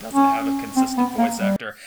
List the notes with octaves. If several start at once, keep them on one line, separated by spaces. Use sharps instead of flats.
C#4
C4
B3
A#3
G3